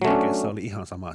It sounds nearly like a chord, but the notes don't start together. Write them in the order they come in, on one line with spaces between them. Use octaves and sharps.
F#3 A3 C#4 D4